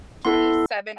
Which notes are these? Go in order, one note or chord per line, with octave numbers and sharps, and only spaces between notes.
B3 E4 A4 C6